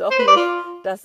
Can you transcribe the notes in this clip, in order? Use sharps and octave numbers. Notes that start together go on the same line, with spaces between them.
C5
B4
D5
F4